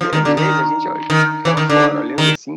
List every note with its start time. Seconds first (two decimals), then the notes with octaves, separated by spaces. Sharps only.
0.01 F3
0.13 D#3
0.25 D3
0.37 D#3
1.10 D#3
1.45 E3
1.57 D#3
1.69 D3
2.18 D#3